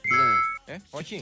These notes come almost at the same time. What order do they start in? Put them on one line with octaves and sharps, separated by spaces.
C7 C#7 E6 G#6